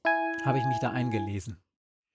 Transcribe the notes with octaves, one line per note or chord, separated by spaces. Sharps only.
E4 G#5